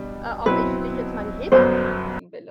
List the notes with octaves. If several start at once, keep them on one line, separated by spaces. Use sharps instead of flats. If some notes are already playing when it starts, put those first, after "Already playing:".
Already playing: B2 G3 D4
B2 F#3 C4 E4 B4
G1 F#2 F#3 B3 C5